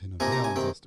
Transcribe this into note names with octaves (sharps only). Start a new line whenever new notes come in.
C3 F3 A#3 D#4 G#5
A#5
G#5
C3 D#3 G5